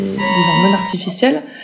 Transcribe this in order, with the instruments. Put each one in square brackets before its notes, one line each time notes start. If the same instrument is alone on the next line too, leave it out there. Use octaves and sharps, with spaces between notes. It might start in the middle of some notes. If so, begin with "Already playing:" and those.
[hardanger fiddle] C#5 A#5 [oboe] B5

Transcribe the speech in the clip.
des, hormones artificielles.